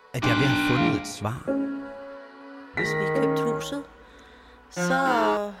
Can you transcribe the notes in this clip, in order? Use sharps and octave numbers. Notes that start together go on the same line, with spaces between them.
B1 D4 A#4 C5 G5 D6 F#6
A#1 G#3 F5
C#4
D#3 A#6 B6
C#4
F3
G#2